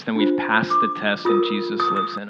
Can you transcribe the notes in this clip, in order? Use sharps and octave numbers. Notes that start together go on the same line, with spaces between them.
D4 F4 C5
D6
F4 A#4 D#6
D#6
D#6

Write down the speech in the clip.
then we've passed the test and Jesus lives in